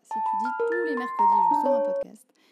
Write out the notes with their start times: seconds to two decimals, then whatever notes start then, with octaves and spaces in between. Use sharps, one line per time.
0.11 A5
0.26 B5
0.45 F6
0.60 A#4
0.72 A6
0.97 C6
1.19 A#5
1.32 A5
1.51 D4
1.66 C#5